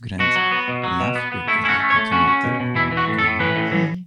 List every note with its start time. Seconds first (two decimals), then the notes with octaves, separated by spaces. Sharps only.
0.19 B2 F#4
0.35 F#3
0.51 B3
0.68 B2
0.84 F#3
1.00 B2
1.15 B3
1.32 B3
1.48 A3 E4
1.64 C#4 E4
1.69 F#4
1.80 A3
1.90 C#5
1.96 A3
2.12 C#4 F#4
2.27 C#4
2.44 B2
2.60 B2
2.75 E3 E4
2.91 E3
2.97 F#4
3.08 A2
3.18 A4
3.24 A2
3.39 E3 B4
3.56 A2
3.72 E3